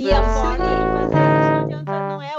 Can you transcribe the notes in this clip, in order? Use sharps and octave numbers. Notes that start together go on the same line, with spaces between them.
F1 A3
A1 F#4
D3 D#4
G3